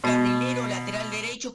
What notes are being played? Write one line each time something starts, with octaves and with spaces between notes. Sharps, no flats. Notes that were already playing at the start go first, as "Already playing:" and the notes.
B2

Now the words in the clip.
carrilero lateral derecho